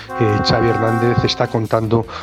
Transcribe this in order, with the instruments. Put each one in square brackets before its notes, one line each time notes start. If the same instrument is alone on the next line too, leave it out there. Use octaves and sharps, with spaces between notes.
[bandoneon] C4 F#4 C5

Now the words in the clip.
eh, Xavi Hernández está contando